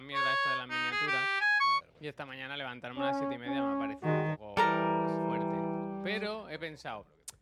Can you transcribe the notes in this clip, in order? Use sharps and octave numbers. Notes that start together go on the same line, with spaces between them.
C#5
D#4
G#4
G4
G#5
C#6
C#4
C#4
D#3 G3 G#3 F#4
E3 G3 A4 A#4 A#5